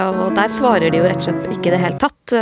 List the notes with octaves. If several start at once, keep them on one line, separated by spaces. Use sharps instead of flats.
A3
E4
A3
F#2
C#3
E3
E4
F#3
C#3